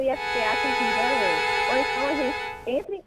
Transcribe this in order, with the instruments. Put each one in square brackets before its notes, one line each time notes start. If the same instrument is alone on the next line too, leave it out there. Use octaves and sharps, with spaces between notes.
[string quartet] G#4 A4 B4 F#5 G#5 A5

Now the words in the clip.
IFPA Campus Belém. Ou então a gente entre,